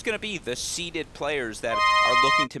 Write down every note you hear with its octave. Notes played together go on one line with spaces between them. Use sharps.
D#5 C6